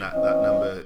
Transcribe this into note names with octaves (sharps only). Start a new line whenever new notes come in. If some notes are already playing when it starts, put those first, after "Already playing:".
E3 C4 C#4 D#5